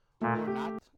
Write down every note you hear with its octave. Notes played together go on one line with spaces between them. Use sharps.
A#2 A3
G4